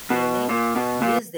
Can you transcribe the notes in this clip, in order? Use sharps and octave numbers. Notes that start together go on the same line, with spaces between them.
B2
A#2
B2
A#2